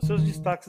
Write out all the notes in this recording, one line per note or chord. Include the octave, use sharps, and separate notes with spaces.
D#3
D#3